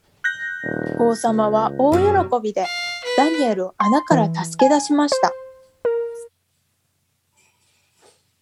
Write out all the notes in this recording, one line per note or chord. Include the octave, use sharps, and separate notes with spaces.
F#6 G6 A#6
D#1
C#2
F#2 B2 F#3 G3
F5
B4
C6
E3
G#5
C5
A#4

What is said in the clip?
王様は大喜びでダニエルを穴から助け出しました。